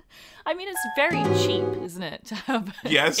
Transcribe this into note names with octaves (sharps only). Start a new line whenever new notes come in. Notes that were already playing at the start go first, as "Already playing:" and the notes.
F#5 A5 G#6
E3 B3 C#4 D4 G#4
G#2 B3 C#4 E4 F#4 G4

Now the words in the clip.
I mean, it's very cheap, isn't it, to have Yes.